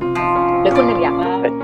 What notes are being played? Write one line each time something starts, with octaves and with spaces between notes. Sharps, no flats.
F3
D5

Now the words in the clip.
หรือคุณหนึ่งอยากเล่า